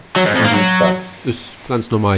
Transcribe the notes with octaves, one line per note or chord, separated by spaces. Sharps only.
F#3
G#2
F2
A#3
F#3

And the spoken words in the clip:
Ist ein Dienstag. Ist ganz normal.